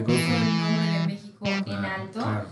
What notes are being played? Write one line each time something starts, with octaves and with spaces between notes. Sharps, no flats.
E3
G3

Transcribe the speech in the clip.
puso el nombre de México en alto.